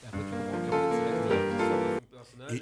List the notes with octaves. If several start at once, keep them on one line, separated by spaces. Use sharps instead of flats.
G2
A#3
F3
C#3 F4 A4
A#3
E3
G2 G4 A#4
A#3
F4 A4
E3